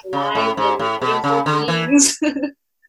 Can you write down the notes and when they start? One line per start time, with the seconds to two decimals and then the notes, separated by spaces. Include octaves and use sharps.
0.13 C#3
0.35 A2
0.57 G#2
0.79 A2
1.01 B2
1.24 C#3
1.46 D3
1.68 E3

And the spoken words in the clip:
light and beautiful beings.